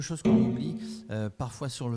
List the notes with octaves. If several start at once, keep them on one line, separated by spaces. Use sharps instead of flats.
F#3 A3 A#3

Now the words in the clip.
chose qu'on oublie euh, parfois sur le